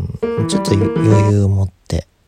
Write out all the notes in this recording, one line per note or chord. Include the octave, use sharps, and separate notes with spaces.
A#3
E3
G3
E3
A#3
E3
G3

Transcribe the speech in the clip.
うん、ちょっと余裕を持って、